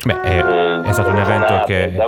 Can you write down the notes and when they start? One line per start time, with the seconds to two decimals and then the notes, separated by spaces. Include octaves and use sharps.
0.11 F#4
0.38 F4
0.85 F4 D#5 A#5
1.08 A3 G4 A#4
1.38 G4